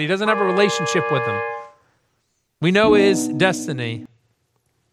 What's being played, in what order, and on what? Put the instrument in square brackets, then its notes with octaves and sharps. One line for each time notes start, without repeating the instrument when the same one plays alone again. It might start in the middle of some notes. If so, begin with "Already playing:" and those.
[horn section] A#4 D5 G#5 C6
[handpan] B3 D4 D#4